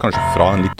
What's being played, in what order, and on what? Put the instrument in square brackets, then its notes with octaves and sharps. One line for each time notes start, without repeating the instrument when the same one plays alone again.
[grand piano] F1 A#5